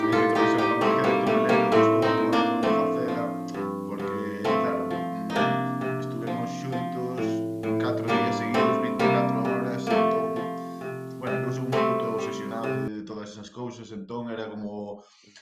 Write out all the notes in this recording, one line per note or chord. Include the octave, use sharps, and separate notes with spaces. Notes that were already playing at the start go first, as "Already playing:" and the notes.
Already playing: A2 D#4 G4
F4 A4
A2 D#4 G4
D#4 G4
G3 A3 C4
G3 A#3
G3 A3
G3 A#3
A2 A3 C4
C4 D#4
A2
A#3 D4
F3 A3 C4
F3
G2
G2
F3 A3 C4
F3
D#4
C3 A#3 D4
C3
F3
F3
A2
A2
G3 A#3 D4
G3 A3 C4
C3 G3 A#3
C3
F3 A3 A#3
F3
C3
C3
G3 A3 C4
G3
C3